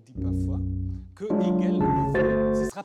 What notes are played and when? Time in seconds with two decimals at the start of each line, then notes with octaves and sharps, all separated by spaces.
0.15 B1 F#2
1.30 F#3 G#3 D4 F4
1.79 G1 D2 C#3 A5
2.14 G1 A3 F#4 C5 A6